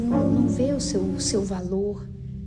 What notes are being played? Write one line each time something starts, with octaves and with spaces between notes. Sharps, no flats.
G#2 F3 G#3 C#4 D4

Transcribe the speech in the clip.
não, não vê o seu, o seu valor.